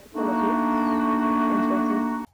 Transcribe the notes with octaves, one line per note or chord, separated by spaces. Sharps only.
A3 A#3 D4 D#4 F#4